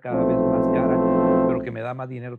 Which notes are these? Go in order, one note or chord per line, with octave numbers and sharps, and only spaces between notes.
B1 F3 A3 C4 E4